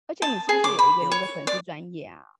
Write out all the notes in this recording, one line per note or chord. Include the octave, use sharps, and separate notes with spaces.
A5
G#4
D6
B5
C#5
D5